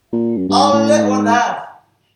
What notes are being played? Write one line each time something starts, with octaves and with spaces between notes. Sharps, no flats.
A#2
F#2
G2
G#2
A2
G#2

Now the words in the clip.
Alle og enhver